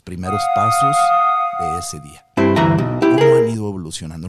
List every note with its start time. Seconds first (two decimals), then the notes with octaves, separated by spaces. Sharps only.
0.24 F5 F#5 D#6
2.37 G2 C4 E4 C5
2.56 D2 G2 E3 E5 A#5
2.78 B1
3.02 E4 G4
3.18 G#4 A#4